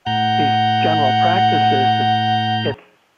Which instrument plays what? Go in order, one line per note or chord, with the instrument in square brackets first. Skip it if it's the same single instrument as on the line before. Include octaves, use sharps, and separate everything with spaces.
[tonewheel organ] A2 A#5 G6 [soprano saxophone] F#5